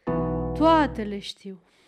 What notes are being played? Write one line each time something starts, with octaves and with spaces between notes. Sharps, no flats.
B1 E3 B3 F#4 A5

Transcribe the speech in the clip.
Toate le știu.